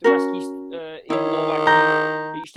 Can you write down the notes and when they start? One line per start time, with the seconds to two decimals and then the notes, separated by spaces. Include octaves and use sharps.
0.04 C#4 F#4 A#4
1.10 D#3 E4 C#5
1.67 A#5 G6